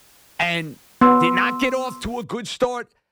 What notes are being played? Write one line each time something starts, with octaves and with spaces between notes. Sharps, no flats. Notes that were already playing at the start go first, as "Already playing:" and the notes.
B3 C6 E6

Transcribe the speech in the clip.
and did not get off to a good start